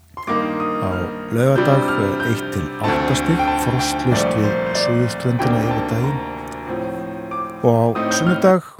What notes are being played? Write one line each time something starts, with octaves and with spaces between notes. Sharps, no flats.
C6
G2 D#3 A#3 D#4 D6
D#6
F6
C3 G3 D4 G6
F6
G6
D2 D3 A3 C4 A5
G5
A5
G5
C2 A#2 F3 A3 D5
C5
C5
D5
D2 C3 D#3 A#3 D4 G5
G5
A5
A#5
A2 F3 C4
D6
A2 A3 C4 D#4 D#6
G6
F6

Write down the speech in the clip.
Á lögadag 1 uh, til 8 stig frostlust við suðuströndina yfir daginn og á sunnudag.